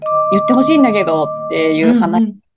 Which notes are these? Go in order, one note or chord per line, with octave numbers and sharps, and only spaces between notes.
D#5 D6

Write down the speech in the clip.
言ってほしいんだけどっていう話ん